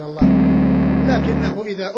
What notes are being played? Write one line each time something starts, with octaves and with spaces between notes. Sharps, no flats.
D2 F#3 G#3 C4